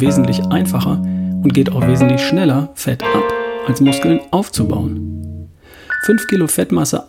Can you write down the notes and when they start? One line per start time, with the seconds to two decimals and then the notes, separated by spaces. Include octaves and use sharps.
0.06 F#2
1.82 E2
2.00 C#4
3.02 A3 A#3 F4 G4 C5
3.86 C#3 F5
4.56 F2 D3 A3 D#4 E4
5.90 F#6 A6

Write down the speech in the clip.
wesentlich einfacher und geht auch wesentlich schneller, Fett ab, als Muskeln aufzubauen. 5 Kilo Fettmasse